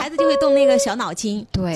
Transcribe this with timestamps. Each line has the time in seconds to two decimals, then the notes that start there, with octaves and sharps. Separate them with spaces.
0.18 C#5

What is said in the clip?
孩，子就会动那个小脑筋，对。